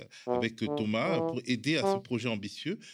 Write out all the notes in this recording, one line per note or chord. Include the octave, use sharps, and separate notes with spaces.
B2
D3
E3
G3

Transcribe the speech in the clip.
avec Thomas pour aider à ce projet ambitieux,